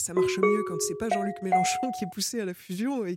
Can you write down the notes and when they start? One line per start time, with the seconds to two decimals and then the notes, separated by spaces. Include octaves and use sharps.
0.17 F#4
0.43 G#4
1.11 F5
1.52 F#5